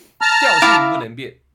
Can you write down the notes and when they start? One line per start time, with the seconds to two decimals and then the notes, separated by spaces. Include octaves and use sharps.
0.21 A5 A#5 F6
0.62 E4 F5 D6